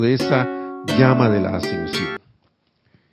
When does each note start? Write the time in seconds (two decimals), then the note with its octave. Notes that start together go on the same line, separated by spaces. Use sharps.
0.20 C#4 F#4
0.88 A3 D4 C5 E5
1.63 G4
1.93 G4 A4 F5 C#6